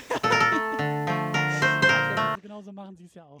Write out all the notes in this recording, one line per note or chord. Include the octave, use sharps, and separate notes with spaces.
A#2 A4
A#4
A4
A3
D3
F3 A3
D3 A#4
A3 C5
C5
A#2 A#4
A3